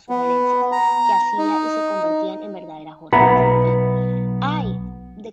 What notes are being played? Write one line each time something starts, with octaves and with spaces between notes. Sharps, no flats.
B3
A#5
D#4
B1 B3 E5 F#5 A#5 B5